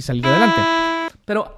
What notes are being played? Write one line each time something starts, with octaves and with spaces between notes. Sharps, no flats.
E4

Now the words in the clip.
salir adelante. Pero